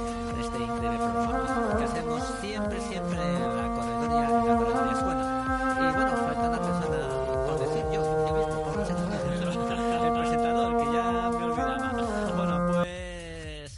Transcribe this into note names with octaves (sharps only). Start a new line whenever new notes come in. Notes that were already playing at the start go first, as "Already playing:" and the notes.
Already playing: A#3
C4
C4
A#3
G#3
A#3
A#3
C4
G#3
A#3
F3
F3
A#3
A#3
C4
A#3
A#3
F3
D#3
C3
C3
D#3
C3
D#3
G#3
F3
G#3
F3
A#3
A#3
A#3
C4
C4
A#3
G#3
F3